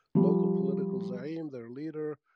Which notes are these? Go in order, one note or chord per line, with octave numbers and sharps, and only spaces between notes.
F3 G3